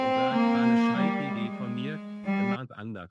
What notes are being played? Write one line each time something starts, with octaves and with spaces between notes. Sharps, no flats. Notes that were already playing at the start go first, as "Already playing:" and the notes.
Already playing: C4
A#3
G3
G#3
G3